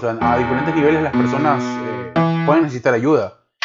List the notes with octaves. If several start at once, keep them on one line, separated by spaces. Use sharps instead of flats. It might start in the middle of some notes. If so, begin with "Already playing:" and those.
E2
B2
E3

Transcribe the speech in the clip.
sea, a diferentes niveles las personas eh, pueden necesitar ayuda